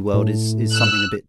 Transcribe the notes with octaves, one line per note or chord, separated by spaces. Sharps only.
A2
E6 F#6